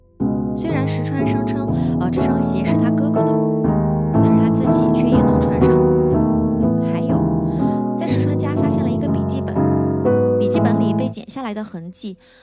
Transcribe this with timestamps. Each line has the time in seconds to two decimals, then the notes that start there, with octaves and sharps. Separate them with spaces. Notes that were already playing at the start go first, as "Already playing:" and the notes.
0.20 C#2 B2 G#3
0.69 G#2 D#3 G#3
1.19 B1 A2 F#3 C#4 G#4
1.68 E1 E2 C#3 E3
2.17 E2 B2 A3 C#4 F#4
2.66 A2 E3 A3 D#4
3.15 D#3 A3 E4 A4
3.64 D#2 D#3 G#3 D#4
4.14 A1 G#2 E3 A3 E4
4.63 E1 E2 D#3 A3 E4
5.12 E1 D#2 C#3 G#3 B3
5.61 D#2 D#3 F#3 B3 F#4
6.11 E1 D#2 D#3 A3
6.60 A2 E3 B3
7.09 D#2 C#3 E3 G#3
7.59 B2 G#3 C#4
8.08 G#1 G#2 D#3 F#3 B3
8.56 G#1 F#2 C#3 E3 A3
9.06 F#2 C#3 G#3
9.55 F#2 C#3 G#3 D#4 G#4
10.04 G#2 F#3 B3 F#4 B4
10.54 A2 E3 G#3